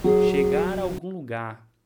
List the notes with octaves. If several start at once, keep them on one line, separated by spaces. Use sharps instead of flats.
F#3 G#4
G#4